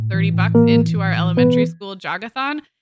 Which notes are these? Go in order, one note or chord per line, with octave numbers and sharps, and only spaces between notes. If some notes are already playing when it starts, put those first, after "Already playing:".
Already playing: A2
E3
A2
E3 A#3 A#4
E3
A2
E3
B2 B3 B4